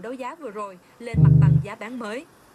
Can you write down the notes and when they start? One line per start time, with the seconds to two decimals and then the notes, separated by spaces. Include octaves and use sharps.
1.14 E2
1.17 D#3
1.21 C3